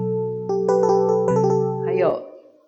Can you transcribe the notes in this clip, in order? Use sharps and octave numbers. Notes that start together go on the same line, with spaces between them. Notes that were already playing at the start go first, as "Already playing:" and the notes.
Already playing: B2 F#3 A4
G4
G4 B4
A4
G4
A4
C3 F#3 B4
A4
G4
A4